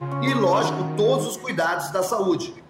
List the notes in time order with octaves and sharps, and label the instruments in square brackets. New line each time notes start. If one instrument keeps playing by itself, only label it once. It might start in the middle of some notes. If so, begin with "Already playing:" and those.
Already playing: [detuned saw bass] C#3 [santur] F4
[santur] C#4
A#4
C#4
[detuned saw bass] D#3 [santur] F#4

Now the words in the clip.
e, lógico, todos os cuidados da saúde.